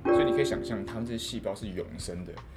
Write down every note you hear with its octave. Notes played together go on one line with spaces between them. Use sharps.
C#4 F4 G4 A#4 D5